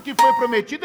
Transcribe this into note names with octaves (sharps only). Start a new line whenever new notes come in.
A#5